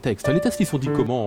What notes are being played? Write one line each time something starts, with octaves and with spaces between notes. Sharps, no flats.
D5
D3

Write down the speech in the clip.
textes. Les textes ils sont dits comment